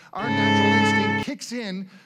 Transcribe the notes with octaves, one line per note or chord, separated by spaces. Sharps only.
G#2 C#3 A4